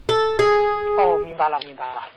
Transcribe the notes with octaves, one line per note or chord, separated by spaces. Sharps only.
A4
G#4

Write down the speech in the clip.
嗯。哦，明白了，明白了。